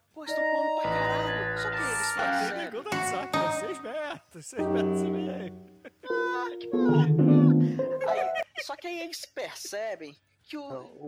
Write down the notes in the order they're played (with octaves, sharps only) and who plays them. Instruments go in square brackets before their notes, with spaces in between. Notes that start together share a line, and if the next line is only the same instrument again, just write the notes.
[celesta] D#4 D5 D#5 [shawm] A#5
[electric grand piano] A1 [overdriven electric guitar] B4
[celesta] A5 G#6 A6
F6 A#6
[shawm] A#4 [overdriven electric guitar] A5 [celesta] D6 A6
[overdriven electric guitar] F#3 C#4 [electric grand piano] F5 G5 F#6
[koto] F#4
D#4
[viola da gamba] F#2 [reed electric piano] D#4 G4
[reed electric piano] F4 A#4
B3 F4 G#4 A4
D3 D#3
D#3 A3 B3 C4 D4 F4
C5
E5 F#5